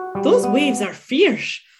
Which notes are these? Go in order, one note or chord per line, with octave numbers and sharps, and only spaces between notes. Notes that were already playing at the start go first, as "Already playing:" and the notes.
Already playing: F#4
G3
B3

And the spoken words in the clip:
Those waves are fierce.